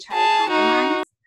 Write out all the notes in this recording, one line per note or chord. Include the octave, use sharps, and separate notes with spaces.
G#4 A5
D#4 F#4